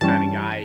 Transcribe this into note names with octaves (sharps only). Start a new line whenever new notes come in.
G2 E3 G3 C#4 A5